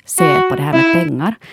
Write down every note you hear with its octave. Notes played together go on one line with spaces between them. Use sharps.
F#4
E4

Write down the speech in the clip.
ser på det här med pengar.